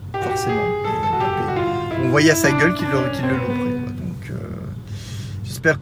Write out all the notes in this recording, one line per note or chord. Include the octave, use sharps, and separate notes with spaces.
G4
F#4
G4
G#4
A4
A4
F#4
G4
F#4
F4
E4
E4
D4
D4
C#4
C4
B3
B3